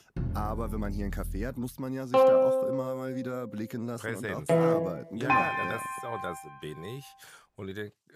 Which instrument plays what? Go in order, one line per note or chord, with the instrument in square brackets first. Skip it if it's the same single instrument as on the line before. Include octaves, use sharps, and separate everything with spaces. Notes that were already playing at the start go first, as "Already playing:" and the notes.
[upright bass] E1
[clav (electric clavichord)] C4
E3
[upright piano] G5 C6 A6 D#7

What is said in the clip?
Aber wenn man hier einen Café hat, muss man ja sich da auch immer mal wieder blicken lassen und auch da arbeiten. Ja, genau, klar, ja. das ist auch, das bin ich. Und ich denke,